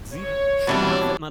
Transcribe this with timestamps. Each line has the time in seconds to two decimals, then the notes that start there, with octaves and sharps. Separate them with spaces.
0.13 C#5
0.67 B2 E3 G3 C4 D4